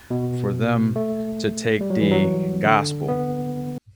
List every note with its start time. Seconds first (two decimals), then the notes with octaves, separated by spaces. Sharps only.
0.11 B2
0.96 A3
1.81 G3
1.90 F#3
2.01 E3
2.11 F#3
2.65 D3
3.08 B3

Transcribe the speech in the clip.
for them to take the gospel.